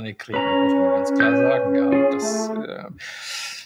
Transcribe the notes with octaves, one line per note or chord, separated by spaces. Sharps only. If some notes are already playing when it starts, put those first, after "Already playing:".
C#4 B4 A#5
B4 G6
F4 G#4
A3